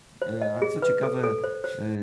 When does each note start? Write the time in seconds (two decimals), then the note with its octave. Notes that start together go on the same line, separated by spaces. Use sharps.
0.22 C5
0.42 D#5
0.62 G#4
0.82 B4
1.03 A4
1.24 A4
1.44 C5
1.64 C5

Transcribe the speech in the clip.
E, A co ciekawe, e,